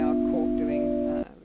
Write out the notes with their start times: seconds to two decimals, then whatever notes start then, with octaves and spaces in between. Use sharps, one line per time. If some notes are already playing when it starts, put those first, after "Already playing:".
Already playing: B3 D4 F4 E5
0.69 D5